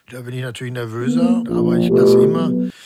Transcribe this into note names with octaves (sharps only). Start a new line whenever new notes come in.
A#3 B3
A#1
B2 A3 F4 G4
F#3 B3